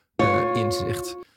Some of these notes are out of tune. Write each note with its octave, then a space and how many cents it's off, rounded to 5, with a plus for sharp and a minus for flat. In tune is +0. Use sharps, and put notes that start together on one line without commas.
F4 +30 C#5 +0